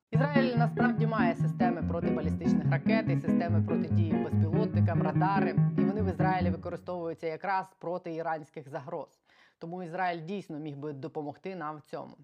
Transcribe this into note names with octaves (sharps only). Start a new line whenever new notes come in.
D#3
A#3 F4 G#4
D#3
A#3 F4 G#4
D#3
A#3 C#4 F4
D#3
A#3 C#4 F4
F2
F3 G#3 B3 F#4
F2
F3 G#3 B3 F#4
C#3
G#3 B3 D#4
C#3
G#3 B3 D#4
G#2
F#3 A#3 F4 G#4
G#2
F#3 A#3 F4 G#4
G#2
D#3 F#3
G#2
D#3 F#3
D#3
G#3 C#4 F#4
D#3
G#3 C#4 F#4
F#2
D#3 F#3
F#2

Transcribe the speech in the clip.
Ізраїль насправді має системи протибалістичних ракет і системи протидії безпілотникам, радари, і вони в Ізраїлі використовуються якраз проти іранських загроз. Тому Ізраїль дійсно міг би допомогти нам в цьому.